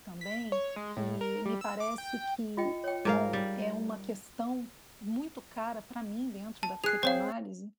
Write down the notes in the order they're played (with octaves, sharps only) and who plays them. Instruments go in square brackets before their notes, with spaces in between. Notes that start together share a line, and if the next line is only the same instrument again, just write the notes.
[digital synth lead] B6
C#5
G#3
A2
A#4
G3
E6
D6
G5
[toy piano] F4 D#5 G5
C#5 G5
[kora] G#2 A#4 F5
G3
[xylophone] A5
[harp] G#4 C7 [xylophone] F#6 F7
[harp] C4 [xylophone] C5 C#5 F5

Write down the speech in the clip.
também, que me parece que, bom, é uma questão muito cara para mim dentro da psicanálise